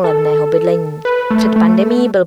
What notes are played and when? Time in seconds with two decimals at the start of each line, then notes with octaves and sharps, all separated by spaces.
0.04 A4
1.05 B4
1.31 A3
1.56 A3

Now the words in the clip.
levného bydlení. Před pandemí byl